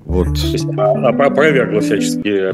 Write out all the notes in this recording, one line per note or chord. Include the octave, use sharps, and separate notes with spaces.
D2
D3
E4
D3
G4
A3
B3
G3
E3
E3
D4
B3